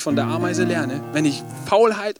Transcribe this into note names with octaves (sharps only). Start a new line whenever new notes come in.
A#2 F4
D#4
A#2
D#3
C3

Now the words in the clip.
von der Ameise lerne, wenn ich Faulheit